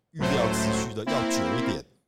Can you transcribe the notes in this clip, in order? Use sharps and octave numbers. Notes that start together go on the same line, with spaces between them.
C#2 A2 F#3 A3 C5
A#3 C4 E4